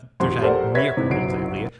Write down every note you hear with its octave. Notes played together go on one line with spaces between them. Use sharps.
G#1 F2 F#4 G4 C6
G4 A4 A#4 C5 D5 F#5
B4 C#5 E5 G#6 A#6 B6
C3 D#3 E3 D#4
F#1 B1 F#3 F#4 C7 D7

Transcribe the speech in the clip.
er zijn meer complottheorieën.